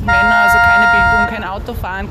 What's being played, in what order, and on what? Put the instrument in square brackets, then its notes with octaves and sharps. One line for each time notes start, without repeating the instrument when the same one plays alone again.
[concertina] F5 A#5